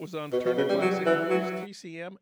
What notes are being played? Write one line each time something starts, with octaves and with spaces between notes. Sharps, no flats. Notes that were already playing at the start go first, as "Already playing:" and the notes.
B2
B2
C#3
G3
F#3
E3
F#3